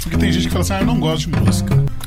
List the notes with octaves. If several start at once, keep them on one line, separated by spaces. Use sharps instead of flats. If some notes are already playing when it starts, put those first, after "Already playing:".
E2
F2
D#3 B3
A1 D2
G2 F3
C#3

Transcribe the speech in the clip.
Porque tem gente que fala assim, ah, eu não gosto de música.